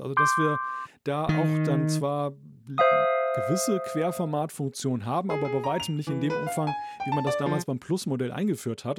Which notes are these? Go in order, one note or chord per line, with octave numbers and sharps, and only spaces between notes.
C6 D6 G6
D#3
C5 E5 F5 D#6
G#4
G#4
A#5
F7
E3
B4
F5
G#5
G5
A5
D5
F3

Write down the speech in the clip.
Also, dass wir da auch dann zwar gewisse Querformatfunktionen haben, aber bei weitem nicht in dem Umfang, wie man das damals beim Plus-Modell eingeführt hat.